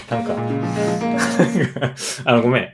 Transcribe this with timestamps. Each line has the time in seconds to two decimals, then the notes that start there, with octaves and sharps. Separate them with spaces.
0.12 A#3
0.25 G#3
0.37 A#2
0.50 C#3
0.63 F3
0.76 G#3
0.87 F3
1.01 A#3
1.14 C#4